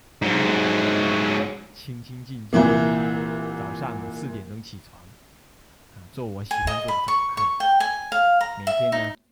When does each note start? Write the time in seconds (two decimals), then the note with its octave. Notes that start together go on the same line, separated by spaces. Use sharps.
0.22 G#2 F#3
2.53 C2 A#2 E3 A#3
6.51 G#5
6.67 D#5
6.88 B5
7.08 C#6
7.37 C#6
7.60 G5
7.80 G#5
8.12 F5
8.41 A#5
8.67 E5
8.92 D#4